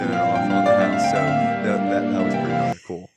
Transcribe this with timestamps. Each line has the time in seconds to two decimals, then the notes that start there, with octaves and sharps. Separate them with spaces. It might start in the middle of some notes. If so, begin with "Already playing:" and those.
Already playing: A#2 F3 C4 E4 G5
0.13 F5
0.35 A#2 G3 D4 G5
0.50 F5
0.66 D5
0.81 D3 A3 C4 E5
0.93 F5
1.04 G5
1.15 E5
1.27 A2 G3 A#3 F5
1.73 A2 G3 A#3 D4
2.19 C3 E3 G3 A#3 E4 E5
2.34 G5
2.50 F5